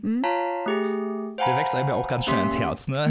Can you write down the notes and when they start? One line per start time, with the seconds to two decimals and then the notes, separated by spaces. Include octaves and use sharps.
0.24 F4 C#5 F5 A5 A#5 B6
0.66 A3 G4 G#4
1.38 C5 F5 F#5 G#5 A#5 B5
2.27 A#3 C#4 G4 E5 C6 B6